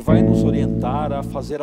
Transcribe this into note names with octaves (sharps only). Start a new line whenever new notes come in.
A#1 A2